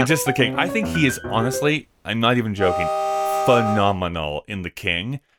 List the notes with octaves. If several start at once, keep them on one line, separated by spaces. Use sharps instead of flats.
B4
F#5
C3
C#4
C#5
E2
F#6
G6
B1
G4
C5
G4 D#5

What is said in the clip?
it's just the king. I think he is honestly, I'm not even joking, phenomenal in the king.